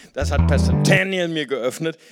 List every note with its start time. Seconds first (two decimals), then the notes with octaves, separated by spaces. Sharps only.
0.21 E2
0.38 E2
0.55 G3
0.72 D3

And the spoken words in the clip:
Das hat Pastor Daniel mir geöffnet.